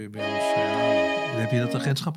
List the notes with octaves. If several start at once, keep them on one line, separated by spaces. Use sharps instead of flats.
C#4 E4 G#4 D#5
A#3 C#4